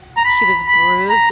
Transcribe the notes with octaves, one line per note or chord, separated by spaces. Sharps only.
A#5
B5
B5
A#5